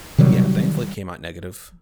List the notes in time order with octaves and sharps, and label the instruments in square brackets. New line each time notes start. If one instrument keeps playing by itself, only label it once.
[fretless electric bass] C3 D#3 F#3 G3